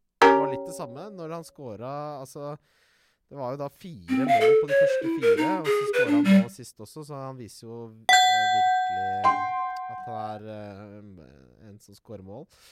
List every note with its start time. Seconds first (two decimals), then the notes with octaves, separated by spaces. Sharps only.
0.22 C#4 G4 A#4
4.09 C4
4.28 F5
4.41 A4
4.69 C#5
4.88 C5
5.03 E4
5.21 A#4
5.37 D#4
5.66 G#4
5.93 B4
6.07 D4
6.24 G3
8.09 F#5 G6
9.24 G5 C6